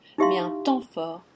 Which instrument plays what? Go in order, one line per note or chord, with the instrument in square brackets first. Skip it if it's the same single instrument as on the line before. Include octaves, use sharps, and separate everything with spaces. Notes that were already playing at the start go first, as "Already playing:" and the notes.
[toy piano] D#4 E4 G4 E5 F5 C6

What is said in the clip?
mais un temps fort